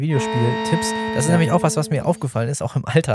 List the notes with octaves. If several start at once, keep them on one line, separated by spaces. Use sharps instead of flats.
A3 A#5